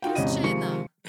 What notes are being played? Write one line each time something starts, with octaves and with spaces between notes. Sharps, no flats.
D#4 F4 F#4 G5
G#1 E2 C3 C#4 D#5 D#7
C3 D#3 F3 G#3 C#6 C#7